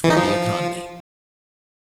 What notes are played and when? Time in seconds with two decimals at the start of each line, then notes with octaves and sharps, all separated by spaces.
0.04 E3
0.10 D#4
0.17 F3